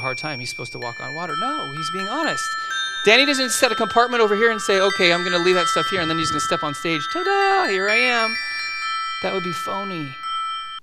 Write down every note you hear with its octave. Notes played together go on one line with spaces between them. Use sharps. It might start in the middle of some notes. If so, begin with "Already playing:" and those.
Already playing: D7
A6
E6
E6
A6
A6
G6
E6
D6
E6
G6
B6
A6
G6
E6
G6
B6
A6
B6
A6
D7
B6
D7
B6
A6
E6
E6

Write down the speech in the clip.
hard time. He's supposed to walk on water. No, he's being honest. Danny doesn't set a compartment over here and say, Okay, I'm going to leave that stuff here, and then he's going to step on stage. Ta da, here I am. That would be phony.